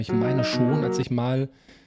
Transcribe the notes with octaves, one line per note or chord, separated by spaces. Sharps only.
F#3
D#4
D#4
B2
A#3
F#3